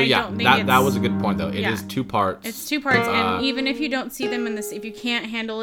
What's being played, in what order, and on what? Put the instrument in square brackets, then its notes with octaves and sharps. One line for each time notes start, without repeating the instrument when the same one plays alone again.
[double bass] G2 D#3
[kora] A#3 F5
[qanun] G#4 F5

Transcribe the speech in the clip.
I yeah, that that was a good point though. It is yeah. two parts. It's two parts, Uh, and even if you don't see them in this, if you can't handle